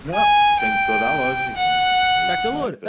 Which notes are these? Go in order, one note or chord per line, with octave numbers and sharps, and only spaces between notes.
G#5
G5
F#5